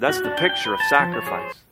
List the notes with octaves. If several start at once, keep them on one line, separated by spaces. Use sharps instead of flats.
F#4
D4
G5
G5
B4
A5
F3
C#5
G#4
C5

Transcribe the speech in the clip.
That's the picture of sacrifice.